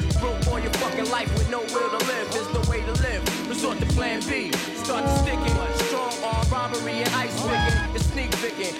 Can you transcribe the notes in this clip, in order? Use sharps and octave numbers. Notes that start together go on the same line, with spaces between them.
E5
E2
C4
B4 C6
F1
A#3
C#4
D#4
A#4
A#2 D4
G#5